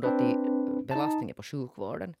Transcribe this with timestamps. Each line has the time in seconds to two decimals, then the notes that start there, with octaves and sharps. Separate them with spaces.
0.04 C4 D4 B4
0.91 D#4 A5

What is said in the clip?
då till belastningen på sjukvården.